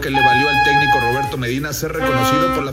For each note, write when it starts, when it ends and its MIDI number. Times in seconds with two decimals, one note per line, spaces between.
0.15 1.30 80
2.01 2.60 60